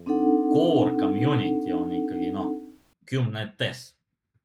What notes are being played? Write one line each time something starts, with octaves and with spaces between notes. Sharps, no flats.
C4 D4 D#4 A4 F#5